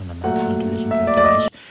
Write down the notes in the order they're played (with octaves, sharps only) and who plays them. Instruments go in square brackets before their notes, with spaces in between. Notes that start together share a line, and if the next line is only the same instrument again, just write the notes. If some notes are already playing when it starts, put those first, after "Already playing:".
[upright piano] A#2 F#3 A3 F#5
E5
D5
D5
D#5